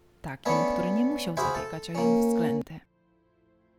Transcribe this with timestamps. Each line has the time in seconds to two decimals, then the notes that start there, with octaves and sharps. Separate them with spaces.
0.46 A3 B3 C#4 D4 C#5
1.37 E4 F#4 G#4 C5 E5 F5
1.55 A4
1.95 A#3 C#4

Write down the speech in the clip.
takim, który nie musiał zabiegać o ich względy.